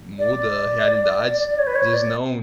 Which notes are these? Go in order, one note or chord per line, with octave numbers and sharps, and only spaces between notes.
D5
C#5
B4
C#5
D5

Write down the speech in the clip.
muda realidades, às vezes não